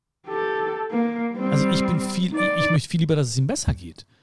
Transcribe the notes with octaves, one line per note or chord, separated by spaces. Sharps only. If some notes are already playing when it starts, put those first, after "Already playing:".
G4 A4
A#3
G3 C4
D#4 D5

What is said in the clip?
Also ich bin viel, ich möchte viel lieber, dass es ihm besser geht.